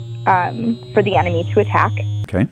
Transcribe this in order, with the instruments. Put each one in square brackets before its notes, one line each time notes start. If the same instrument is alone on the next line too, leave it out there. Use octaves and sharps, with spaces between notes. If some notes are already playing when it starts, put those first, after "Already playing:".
Already playing: [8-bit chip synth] A#2
B2
B2
A#2
G2
G#2